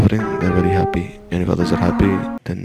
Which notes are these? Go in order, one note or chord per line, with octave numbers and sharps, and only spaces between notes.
G3 E4
G#3
G#4
G4
A#3 D#4
B3
B3
C#4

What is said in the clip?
suffering, they're very happy. And if others are happy, then